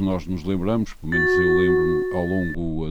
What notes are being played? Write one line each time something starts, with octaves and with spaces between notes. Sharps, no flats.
F#4 A6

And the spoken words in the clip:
nós nos lembramos, pelo menos eu lembro-me, ao longo